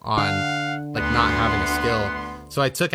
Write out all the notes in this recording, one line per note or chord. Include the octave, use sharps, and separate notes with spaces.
D3 F5 F#5
D2 B3 F#5 C6